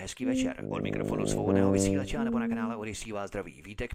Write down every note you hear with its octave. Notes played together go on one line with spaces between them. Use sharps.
C4
G#1
G2
A#3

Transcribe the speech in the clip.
Hezký večer. Od mikrofonu svobodného vysílače nebo na kanále Odisí vás zdraví vítek.